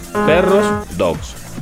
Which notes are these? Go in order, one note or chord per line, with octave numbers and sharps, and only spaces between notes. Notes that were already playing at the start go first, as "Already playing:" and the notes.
G#3
G#3
G#3